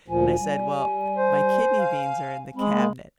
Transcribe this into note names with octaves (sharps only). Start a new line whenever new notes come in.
D2 A#2 F3 G#5
G3
C5
F5
G#3 C4 B5
A#3